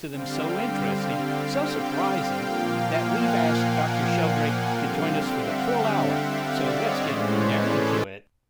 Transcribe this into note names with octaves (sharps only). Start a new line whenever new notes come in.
D3 G3 C4 F5 G5
F5 G5
A#2 F3 A#3
F#5 G#5
F5 G5
D3 G3 C4
E5 F#5
D5 E5
C#5 D#5
A2 E3 G#3 C#4 C5 D5
B4 C#5
A4 B4